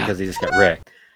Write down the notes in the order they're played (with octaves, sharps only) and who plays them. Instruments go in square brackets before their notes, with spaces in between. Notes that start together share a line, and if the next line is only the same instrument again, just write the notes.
[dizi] A#5
B4
C5
F#5